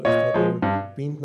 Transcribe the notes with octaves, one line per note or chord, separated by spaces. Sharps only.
A#2 C#5 D#5
F3 G#3
G2